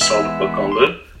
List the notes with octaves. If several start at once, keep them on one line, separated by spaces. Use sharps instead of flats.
E3 G#3 B3 E5
C6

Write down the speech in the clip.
Sağlık Bakanlığı